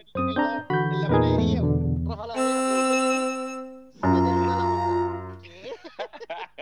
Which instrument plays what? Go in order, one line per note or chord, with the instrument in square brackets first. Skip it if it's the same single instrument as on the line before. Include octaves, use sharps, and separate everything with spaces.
[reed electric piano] F#2 D#6 [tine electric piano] C4 C5
[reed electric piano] C4 D4 A#5 [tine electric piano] G6
[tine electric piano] D3 E3 G6 [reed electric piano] F#4 B5
[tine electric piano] E2 A#2 D#4 [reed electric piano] G#4 A#4 B4
[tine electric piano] E2 [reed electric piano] G#2 A3
[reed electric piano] B2 D3
[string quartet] C4 E6
[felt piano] F#2 [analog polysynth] F4 [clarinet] A#5